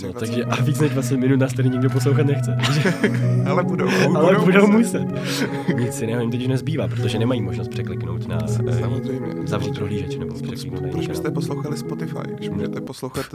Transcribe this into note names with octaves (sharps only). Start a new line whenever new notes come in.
A#3 D#5
B2
A#3
B2
B2
B2
B2
B2
F#5
B2 E5
B2 F#5
A#3 F#5
B2 E5
A#3
A#3
C#4
B2
F#3 D#5
C#3 F#4
F#3 G#4
F#3 F#4
C#3 G#4
F#3
C#4
F#3
F#3
C#3
C#3 D#5
C#5
C#4 B4
A#4
C#4 G#4
C#3
C#3
C#3
A#2
A#2
A#2
A#2
B3 F#4
A#2
A#2
G#3
A#2
A#2
G#3
A#2
A#2 G#4
F#4
A#2 G#4
B3
B3
E3
C#3
C#3
C#3
C#3
A#3
C#3
C#3
C#3 F#4
E3
E3
C#3
C#3 G#4
A#3
E3
C#3
G#3
D#3
B3